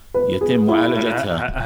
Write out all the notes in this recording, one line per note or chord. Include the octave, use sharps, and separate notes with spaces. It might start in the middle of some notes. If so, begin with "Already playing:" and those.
B4
G#4
E4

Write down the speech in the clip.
يتم معالجتها.